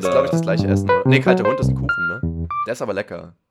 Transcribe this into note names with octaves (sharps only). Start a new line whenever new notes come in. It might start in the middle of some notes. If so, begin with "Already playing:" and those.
C#5
E3
G2
B4
C3
F#3
C5
C2
F6
E2
D6